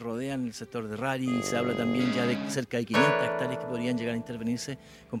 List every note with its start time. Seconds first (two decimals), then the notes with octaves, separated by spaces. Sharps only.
1.27 G1 G#4
2.00 D3 G#3 C#4
2.94 E3 A3 D4 A#4 B4 C#5